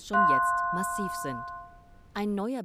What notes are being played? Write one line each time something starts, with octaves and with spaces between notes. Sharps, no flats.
F5 C6 F#6